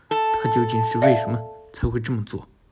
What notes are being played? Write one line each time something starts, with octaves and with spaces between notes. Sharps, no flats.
A4 A5
D5 E5 F5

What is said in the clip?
他究竟是为什么才会这么做？